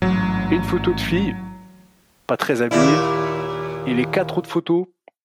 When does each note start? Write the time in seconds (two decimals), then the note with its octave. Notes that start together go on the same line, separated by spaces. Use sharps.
0.02 A1 G#2 F#3
2.71 D#2 A#2 E4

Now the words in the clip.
une photo de fille, pas très habillée, et les quatre autres photos,